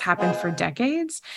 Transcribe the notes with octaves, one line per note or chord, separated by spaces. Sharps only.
G#3 B3 F4 G#4 C5